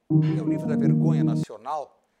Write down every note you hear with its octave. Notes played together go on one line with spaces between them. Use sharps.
D#3
D#3
D#4
A#3
D#3
D#3
D#4